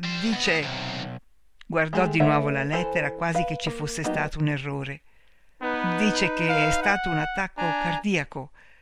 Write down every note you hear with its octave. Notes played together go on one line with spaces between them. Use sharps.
G3 C5
D2 B3 D#5
B1 C3 D#3
G#3 A3 G4 G#4
A3 B4 C#5 E5 F#5
E3 A4 C5 G#5
B4 F5
A#3
F#3 A#3 B3 D#4 G4
B3 D#4 B4
F5
F#5
D4 G#5 A#5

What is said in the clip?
Dice. Guardò di nuovo la lettera, quasi che ci fosse stato un errore. Dice che è stato un attacco cardiaco.